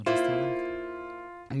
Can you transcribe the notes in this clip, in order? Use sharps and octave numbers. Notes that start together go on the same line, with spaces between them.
A#3 E4 F4 C5